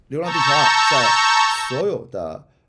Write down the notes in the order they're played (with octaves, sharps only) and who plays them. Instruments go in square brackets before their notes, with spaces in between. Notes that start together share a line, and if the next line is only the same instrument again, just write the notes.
[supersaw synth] A5 A#5 C#6 E6 G6